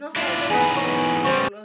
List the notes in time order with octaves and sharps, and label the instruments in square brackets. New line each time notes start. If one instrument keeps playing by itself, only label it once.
[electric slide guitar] D4 E4 F4
[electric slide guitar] E2 D#4 B4 [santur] B3 G#4
[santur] C#5
[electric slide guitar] C#3 G3 [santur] C5 C#6